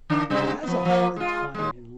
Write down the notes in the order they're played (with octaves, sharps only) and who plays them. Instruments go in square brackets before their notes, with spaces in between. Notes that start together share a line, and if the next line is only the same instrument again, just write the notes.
[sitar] D3 D#3 D4
G#2 C3 G3
F3 B3
F3 A#3
G#3 F4
D#2 G#3